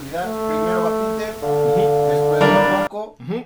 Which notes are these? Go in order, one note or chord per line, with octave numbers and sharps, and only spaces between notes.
A3
D3 F5
G3 D4 A#4